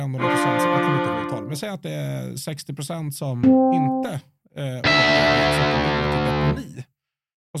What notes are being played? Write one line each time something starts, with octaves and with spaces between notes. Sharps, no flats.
F3 D4
C4
D2 E5